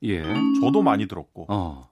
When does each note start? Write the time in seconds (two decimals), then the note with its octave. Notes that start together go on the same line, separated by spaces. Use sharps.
0.24 D#4
0.30 A3
0.36 C#4